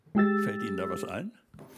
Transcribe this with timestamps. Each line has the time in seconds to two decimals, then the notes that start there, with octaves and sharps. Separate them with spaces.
0.15 G#3 G4 E6 A6